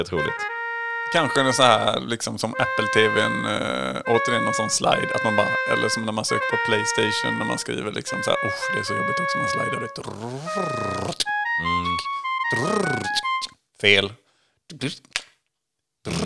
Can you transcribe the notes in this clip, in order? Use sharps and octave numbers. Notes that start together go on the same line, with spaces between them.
C5
A#4
G#4
A#4
C5
C5
C#5
C5
C#5
C5
A#4
C5
C#5
C5
C#5
D#5
G#5
A#5
C6
C#6
C#6
C6
C6
A#5
D#5
F#5
G#5
C6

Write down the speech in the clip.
är troligt. Kanske en så här, liksom som Apple-TVn, äh, återigen någon sån slide, att man bara, eller som när man söker på Playstation, när man skriver liksom så här, oh, det är så jobbigt också, man slidar ut. Mm. Fel.